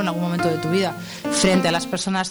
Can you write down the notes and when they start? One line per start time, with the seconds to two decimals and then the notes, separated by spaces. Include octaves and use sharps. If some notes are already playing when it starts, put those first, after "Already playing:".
Already playing: F3 D#4
0.11 D4
0.39 A2 F4
0.68 A3
0.96 F3
1.24 A#3 D4
1.53 A#3 C4